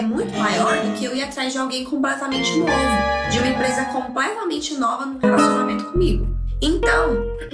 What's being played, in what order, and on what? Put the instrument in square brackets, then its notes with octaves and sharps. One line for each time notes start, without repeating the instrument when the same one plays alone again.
[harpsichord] C2
G#2 C#3 G3 G#3 D#4
G#2 F3 F#3 A3 F4
A4 D#5 E5 C#6
G#2
[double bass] F3 [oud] A#3 A#4 [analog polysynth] C6
[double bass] C#2 [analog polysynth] D5 B6 [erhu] G#5
[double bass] F#1 [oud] D2 C4
[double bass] B3 [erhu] G#5
[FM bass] G#3 [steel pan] B4
[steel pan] D4 D#5 E6
[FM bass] F1
[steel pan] A#4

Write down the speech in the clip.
muito maior do que eu ir atrás de alguém completamente novo, de uma empresa completamente nova num relacionamento comigo. Então,